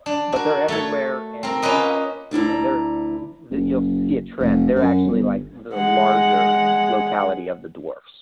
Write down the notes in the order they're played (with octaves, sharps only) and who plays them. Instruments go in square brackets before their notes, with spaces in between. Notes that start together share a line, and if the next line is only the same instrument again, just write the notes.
[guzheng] D4
F#4 A#4
A3 A4 C#5
C4 A#4
A#3 C#4 F4 B4 D#5
[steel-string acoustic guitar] D2 D4 E4 A#5
[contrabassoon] F#1
F1
F#2
G1
[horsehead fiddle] G#3 F#5